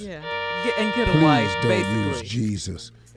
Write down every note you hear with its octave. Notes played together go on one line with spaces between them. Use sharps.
A#4 D5